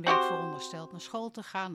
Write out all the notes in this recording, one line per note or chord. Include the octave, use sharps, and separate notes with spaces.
C4 F#4 G4 C5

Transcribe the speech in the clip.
werd verondersteld naar school te gaan,